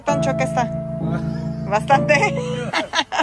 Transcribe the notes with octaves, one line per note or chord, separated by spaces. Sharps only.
D#2 C#3 E3 A3 E5
D#2 C#3 E3 A3
D#2 C#3 E3 A3 D5
C#5
B4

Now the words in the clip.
tan chueca está? Bastante.